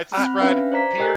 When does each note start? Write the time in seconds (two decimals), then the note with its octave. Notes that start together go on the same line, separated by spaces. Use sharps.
0.16 C4 B5 F#6
0.41 C#4 D4 B4 E5 F5
0.72 C5 D5 A#5 B6
0.98 G4 A#4 D#5 G#5 F#6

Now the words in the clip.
it's a I- spread. Pete, you're